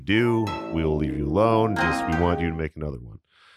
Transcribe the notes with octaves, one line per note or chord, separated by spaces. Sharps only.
F#2 A5
A1 E5
F#2 D3 D#4
G#1 E4 F5
A#3 C4 D#5
E2 G#3 G4